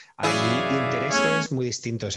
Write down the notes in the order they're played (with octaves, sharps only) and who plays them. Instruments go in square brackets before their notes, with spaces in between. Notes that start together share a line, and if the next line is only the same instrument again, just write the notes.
[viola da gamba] F#2 C#5 [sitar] E3 E4 G#4 [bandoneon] D5 E5 F5
[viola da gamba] E2 A3 C#5 [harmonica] C#4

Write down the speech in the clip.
Hay intereses muy distintos.